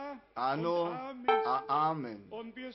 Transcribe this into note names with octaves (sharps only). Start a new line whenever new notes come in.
A4 G5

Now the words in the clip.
Ano a amen.